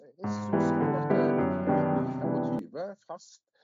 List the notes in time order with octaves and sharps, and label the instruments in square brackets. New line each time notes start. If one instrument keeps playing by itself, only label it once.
[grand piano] G#2
E3 G3 B3
D3
G3 B3 E4 G4
F#2
D#3 G3 B3 D4
C3
E3 G3 B3 D4